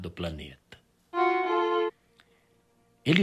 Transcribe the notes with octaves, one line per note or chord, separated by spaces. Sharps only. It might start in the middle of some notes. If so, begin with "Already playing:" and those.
F4 F#4
F4 A4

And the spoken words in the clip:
do planeta. Ele